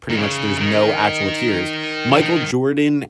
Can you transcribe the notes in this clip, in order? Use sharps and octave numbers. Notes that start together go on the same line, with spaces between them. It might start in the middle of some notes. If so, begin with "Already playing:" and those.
D#3
C#3
D#3
F3
D#3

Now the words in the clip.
pretty much there's no actual tears. Michael Jordan